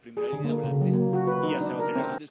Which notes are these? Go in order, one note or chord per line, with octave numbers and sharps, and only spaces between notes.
G#4
D3
A#3
C#3
F#3
A#3
F#4
B4
D#4
D4
A#4
C4